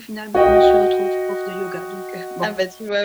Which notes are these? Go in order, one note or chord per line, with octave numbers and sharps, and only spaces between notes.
F#4 D#5 G5